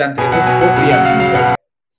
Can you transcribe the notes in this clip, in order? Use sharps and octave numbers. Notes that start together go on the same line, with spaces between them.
B2 G#5
F#3 F#5
B2 G#5
F#3 F#5
C#3 F#5
F#3 F#5
C#3 F5
F#3 F5
B2 F#5